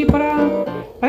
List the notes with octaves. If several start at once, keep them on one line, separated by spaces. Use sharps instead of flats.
A#4
G3 B3 D#4 F#4 A#4 D5
B2 F3 D4 C5 F#5